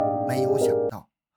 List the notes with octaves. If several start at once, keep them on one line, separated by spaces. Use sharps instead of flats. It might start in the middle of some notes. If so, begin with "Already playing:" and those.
Already playing: A#1 G#2 D5 D#5 F5 G5
G4
G#4
A#4